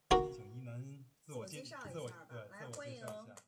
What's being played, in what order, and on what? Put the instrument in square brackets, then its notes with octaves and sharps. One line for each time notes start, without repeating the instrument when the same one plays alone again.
[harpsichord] A#3 F#4 A#4